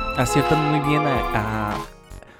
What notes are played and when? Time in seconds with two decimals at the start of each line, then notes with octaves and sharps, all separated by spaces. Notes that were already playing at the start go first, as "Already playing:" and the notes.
Already playing: A3 C4 E6
0.26 B3 F4 G#4
0.84 B3 F4 G#4 D6
1.41 A3 E4 G#4 C6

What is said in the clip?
aciertan muy bien a, a